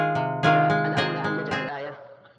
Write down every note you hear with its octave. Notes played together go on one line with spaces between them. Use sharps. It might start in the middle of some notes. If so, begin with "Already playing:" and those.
Already playing: D#3 G#3 F4 G#4
C3
D#3 G#3 F4 G#4
G#3
C4 G#4 D#5
G#3
C4 G#4